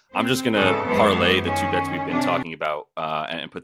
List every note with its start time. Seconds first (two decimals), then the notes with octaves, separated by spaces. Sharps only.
0.12 C4 C5
0.54 E2 G#2 C#3 G#3 A4
0.86 F#2 E3 G#3 B3 C5
1.44 D#3 C#4
2.09 C3 C#4 D4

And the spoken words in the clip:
I'm just gonna parlay the two bets we've been talking about uh, and, and put